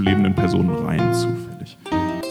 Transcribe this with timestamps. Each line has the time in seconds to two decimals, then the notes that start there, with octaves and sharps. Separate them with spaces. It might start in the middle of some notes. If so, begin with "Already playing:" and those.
0.06 F#2 C#3 G#3 F#4
0.38 F4
0.68 A#3
0.99 A#2 F3 C4 F4
1.92 F#2 F3 C4 D#4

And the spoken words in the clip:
lebenden Personen rein zufällig.